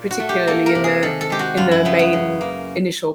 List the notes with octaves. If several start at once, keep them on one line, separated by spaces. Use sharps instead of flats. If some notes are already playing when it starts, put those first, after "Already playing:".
Already playing: A#2
F#4
A3
G4
A#3 A4
A#4
C3
G#4
D#3 A4
A4
G#3 G4
F#4
F#2 F4
E4
C#3 B3
B3
C#3
A#3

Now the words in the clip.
particularly in the in the main initial